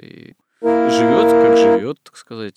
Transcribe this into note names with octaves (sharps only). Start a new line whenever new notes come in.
A#3 E4 A#4